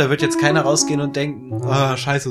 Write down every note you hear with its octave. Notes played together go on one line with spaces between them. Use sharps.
E4
E4
F#4
E4
C#4
A2
B2